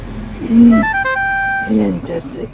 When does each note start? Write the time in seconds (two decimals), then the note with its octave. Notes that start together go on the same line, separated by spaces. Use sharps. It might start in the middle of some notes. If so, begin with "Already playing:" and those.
0.71 E5
0.83 A5
0.94 G5
1.05 C5
1.16 G5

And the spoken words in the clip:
in Innentasche